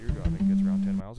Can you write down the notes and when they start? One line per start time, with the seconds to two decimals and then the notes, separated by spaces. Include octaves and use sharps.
0.09 D3
0.25 E3
0.40 G3